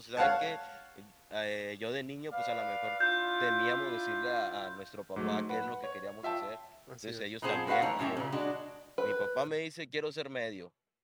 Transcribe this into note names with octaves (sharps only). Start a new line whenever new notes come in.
C#5 F5 F#5 A5
B4 D5 F5
D4 E4 F4 G6
G#2 F#3 A3
B4 F#5
C#5
F4 E5 G5 A5
A#2 B3 C4 G#4 C5 A5
F#4 B4 C5 F5 F#5
E3 G#3 A3 D#4 C#5
A2 C4 C#4 G4 E5
A#2 C#3
G#3 D4 F#4
B4